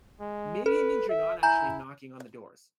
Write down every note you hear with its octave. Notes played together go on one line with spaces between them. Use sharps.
G#3
A4 B4
E5
E4 G#5 A#5 G6